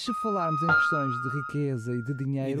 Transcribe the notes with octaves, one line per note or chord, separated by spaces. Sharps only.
D#6
F6